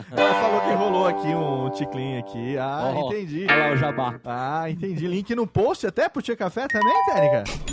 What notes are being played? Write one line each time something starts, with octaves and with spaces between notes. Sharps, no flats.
G2 G3 B4
A#3 D#4 F4 A4 A#4
A#6
B5
G5
D5